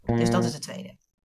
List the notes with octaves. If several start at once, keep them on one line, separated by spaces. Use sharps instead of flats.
A#2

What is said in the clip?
Dus dat is de tweede.